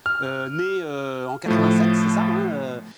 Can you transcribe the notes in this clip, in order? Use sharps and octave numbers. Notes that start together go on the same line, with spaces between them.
F6
A2 F3 A3